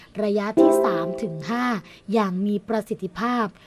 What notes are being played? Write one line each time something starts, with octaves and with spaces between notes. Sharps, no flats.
E4 G4 C5